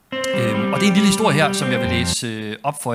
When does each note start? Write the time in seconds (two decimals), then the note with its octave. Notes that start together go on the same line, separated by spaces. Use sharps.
0.12 C4
0.34 G3
0.54 G3
0.76 G3
0.97 G3
1.19 G3
1.41 G3
1.62 C4
1.84 F2